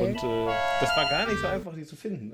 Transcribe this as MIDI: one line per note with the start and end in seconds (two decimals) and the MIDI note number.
0.15 1.06 76
0.15 1.06 81
0.15 1.06 83
0.47 0.85 73
0.47 1.19 77
0.89 1.23 89
1.25 1.54 40
1.25 1.54 50
1.25 1.50 67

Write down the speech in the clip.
Und äh, das war gar nicht so einfach, die zu finden.